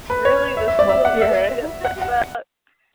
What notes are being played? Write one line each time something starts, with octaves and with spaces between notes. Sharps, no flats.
B4
C#5
E5
E5
D5
E5
F#5
E5
F#5
F#5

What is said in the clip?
really, this is Let's what we're gonna get about.